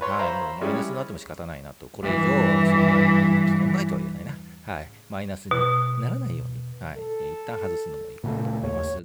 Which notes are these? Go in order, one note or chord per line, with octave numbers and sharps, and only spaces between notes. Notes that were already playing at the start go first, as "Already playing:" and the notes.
B4 C#5 C6
C5 E5 F5 A#5 B5
G3 G#3 C#4 E4
G2 E3
B2
A4
A#2 C#3 A3
D#2 C#5